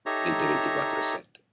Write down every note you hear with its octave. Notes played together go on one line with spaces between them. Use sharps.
D#4 G4 A4 C#5 E5 A#5